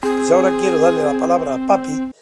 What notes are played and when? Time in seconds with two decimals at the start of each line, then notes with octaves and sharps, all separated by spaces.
0.03 C4 G#4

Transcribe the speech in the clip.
Pues ahora quiero darle la palabra a Papi